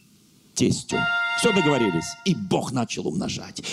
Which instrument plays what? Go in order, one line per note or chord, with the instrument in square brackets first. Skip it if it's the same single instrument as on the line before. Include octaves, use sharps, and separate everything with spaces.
[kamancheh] F5 A#5